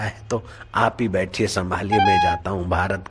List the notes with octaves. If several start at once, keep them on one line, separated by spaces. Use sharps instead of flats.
G#5
G5
G#5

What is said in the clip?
है तो आप ही बैठिए, संभालिए, मैं जाता हूँ भारत